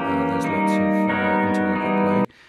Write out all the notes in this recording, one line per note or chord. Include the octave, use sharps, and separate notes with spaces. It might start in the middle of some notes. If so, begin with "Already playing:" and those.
Already playing: E3 A#3 C#4 G4
G3 A#3 D#4
G3 B3 D#4 A#4 C#5
E3 G3 B3 D#4 G#4